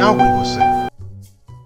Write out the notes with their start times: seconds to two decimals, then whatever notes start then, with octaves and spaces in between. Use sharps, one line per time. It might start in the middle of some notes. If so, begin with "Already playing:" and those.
Already playing: B2 F#3 B3 G5
0.19 G5
0.60 G5